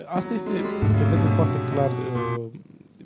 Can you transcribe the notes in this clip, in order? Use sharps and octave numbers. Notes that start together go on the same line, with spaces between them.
F#3
G#3
G3
G#3
G#2 D3 F3 A3 D4
C#3
C3
B2
C3
B2
A#2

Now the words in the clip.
Asta este, se vede foarte clar, uh,